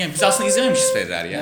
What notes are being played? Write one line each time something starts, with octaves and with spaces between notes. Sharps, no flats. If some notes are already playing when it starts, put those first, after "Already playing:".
C5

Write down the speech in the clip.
Yani biz aslında izlememişiz Ferrari ya.